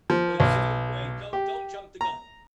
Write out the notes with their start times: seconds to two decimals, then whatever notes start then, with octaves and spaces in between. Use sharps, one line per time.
0.10 F3
0.40 B1
1.33 G4
2.01 A#5